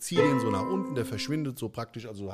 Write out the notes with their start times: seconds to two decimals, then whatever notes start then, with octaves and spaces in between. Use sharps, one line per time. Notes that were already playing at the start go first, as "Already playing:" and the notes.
0.16 C4 A4 B4